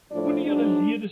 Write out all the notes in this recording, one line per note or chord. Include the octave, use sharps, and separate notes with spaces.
A2 F3 D4
G#2 F#3 D4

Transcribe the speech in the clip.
Moenie julle lede